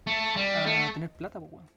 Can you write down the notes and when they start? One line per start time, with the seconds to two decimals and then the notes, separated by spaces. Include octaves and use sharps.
0.07 A3
0.36 G3
0.66 A3